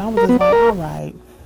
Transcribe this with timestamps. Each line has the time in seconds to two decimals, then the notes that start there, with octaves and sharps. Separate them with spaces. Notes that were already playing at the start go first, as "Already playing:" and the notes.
0.17 A#4
0.29 B3
0.41 D5
0.52 A#4